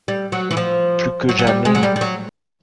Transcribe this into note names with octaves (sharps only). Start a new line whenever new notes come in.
G3
F#3
E3
F3
F#3
F#3
G3
G#3
F#3
G3
G3
F#3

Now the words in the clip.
plus que jamais